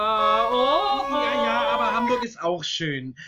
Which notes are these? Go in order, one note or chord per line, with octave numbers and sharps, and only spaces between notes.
C#5
C#5
C#5
B4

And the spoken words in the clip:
Oh, oh. Ja, ja, aber Hamburg ist auch schön.